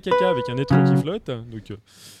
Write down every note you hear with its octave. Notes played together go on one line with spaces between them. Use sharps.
B4
C#3 F#3 C#4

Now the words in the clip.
caca avec un étron qui flotte. Donc, euh,